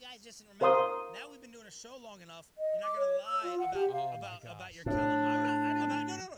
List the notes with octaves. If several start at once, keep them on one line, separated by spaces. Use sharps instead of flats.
A#4 C5 F5 C6 D#6
D#5
D6
C#5
E6
F4
F#5
G4
F5
A2 D4